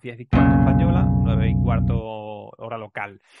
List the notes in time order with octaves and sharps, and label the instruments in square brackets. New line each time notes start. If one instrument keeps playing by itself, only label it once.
[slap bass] B1 F2 [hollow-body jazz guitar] A#2 C#3